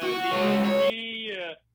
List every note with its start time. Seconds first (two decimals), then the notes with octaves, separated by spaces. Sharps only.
0.03 F#4
0.33 G#3 C#5
0.65 C#5